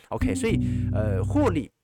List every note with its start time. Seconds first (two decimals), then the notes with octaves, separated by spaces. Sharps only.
0.21 F#2 C4
0.49 B1 G2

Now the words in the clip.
OK，所以呃，获利。